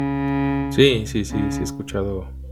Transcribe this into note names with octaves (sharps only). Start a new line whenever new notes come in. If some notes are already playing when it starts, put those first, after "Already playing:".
Already playing: C#3
C#3